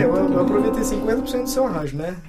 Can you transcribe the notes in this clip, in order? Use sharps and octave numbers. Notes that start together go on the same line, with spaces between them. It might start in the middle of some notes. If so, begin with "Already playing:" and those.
Already playing: F#3 A#3 B3 D4
C#4
C4
B3
C4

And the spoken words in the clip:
É, eu, que eu aproveitei 50% do seu arranjo, né?